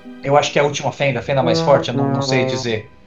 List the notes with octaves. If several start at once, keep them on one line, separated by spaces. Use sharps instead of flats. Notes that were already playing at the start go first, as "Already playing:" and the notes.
E3
C#3
C3